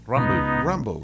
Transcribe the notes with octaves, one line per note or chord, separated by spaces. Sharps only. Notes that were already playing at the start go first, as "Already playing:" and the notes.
C#2 B3 D#4